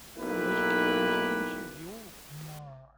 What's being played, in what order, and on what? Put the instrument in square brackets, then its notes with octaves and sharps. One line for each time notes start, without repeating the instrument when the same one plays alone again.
[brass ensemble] B1 G#2 A#3 E4 G4 B4